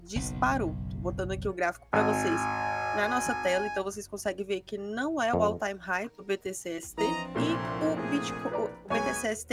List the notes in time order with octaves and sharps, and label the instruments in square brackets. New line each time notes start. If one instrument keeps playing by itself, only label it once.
[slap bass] F#1 B1
[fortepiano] G#1 [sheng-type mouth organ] G#5
[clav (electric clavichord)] F2
[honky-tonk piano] E3 [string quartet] F3 C4 D4 [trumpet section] D#5 A#5
[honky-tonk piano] C2 A#2 A3 [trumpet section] C#5 E5 C6
[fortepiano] A2 [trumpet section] G#4
[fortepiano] B4 D5 A#5
[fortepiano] B1 G#3 [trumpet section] B3 G#5 [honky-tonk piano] C#5 C#6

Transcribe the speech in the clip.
disparou. Tô botando aqui o gráfico para vocês na nossa tela, então vocês conseguem ver que não é o all-time high do BTCST e o, Bitcoin, o BTCST